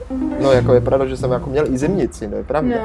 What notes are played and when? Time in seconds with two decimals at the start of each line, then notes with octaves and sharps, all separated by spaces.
0.10 C4
0.21 D#4
0.31 D4
0.53 C2 A#2 F3
1.18 C2 C3 F3
1.82 D3 F3 D#4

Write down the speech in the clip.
No jako je pravda, že jsem jako měl i zimnici, no je pravda.